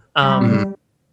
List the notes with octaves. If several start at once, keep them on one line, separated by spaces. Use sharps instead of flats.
G3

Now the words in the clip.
Um,